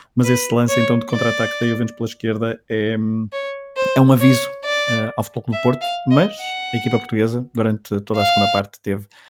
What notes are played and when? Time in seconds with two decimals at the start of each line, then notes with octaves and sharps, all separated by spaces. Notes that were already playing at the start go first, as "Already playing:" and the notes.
0.24 B4
0.69 C#5
1.12 D5
3.33 C#5
3.76 C5
4.20 C#5
4.64 D5
5.53 E5
5.81 F5
6.11 D#5
6.40 F#5
8.16 F5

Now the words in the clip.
mas esse lance então de contra-ataque da Juventus pela esquerda é, é um aviso uh, ao Futebol do Porto, mas a equipa portuguesa durante toda a segunda parte teve